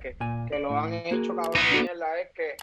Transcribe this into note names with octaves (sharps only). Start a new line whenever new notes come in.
A#2 G#5
D5
A2
A#3 F#4 G#4
B3 D#4
D4 F#4 A4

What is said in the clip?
Que, que lo han hecho cabrón y mierda, es que